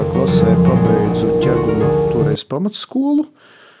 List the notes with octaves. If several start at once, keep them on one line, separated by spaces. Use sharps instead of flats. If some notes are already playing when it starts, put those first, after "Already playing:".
Already playing: F#1 F2 D#3
F#3
F#1 F2 D#3 F3
G#3
G#3
A#1 A#2 F#3
G#3
B3
D#4
A#1 A#2
D2 D3 F4
F#4
A#4
D2 D3 G#4
D3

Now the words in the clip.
klasē pabeidzu ķeguma toreiz pamatskolu.